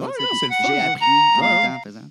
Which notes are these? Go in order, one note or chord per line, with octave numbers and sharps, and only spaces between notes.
B5
F#5
A#5
F5